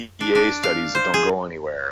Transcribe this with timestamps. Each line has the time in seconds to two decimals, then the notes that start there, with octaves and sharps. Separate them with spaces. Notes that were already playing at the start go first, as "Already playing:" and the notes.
0.21 D4
0.35 D4
0.63 F5
0.95 C5
1.14 G#4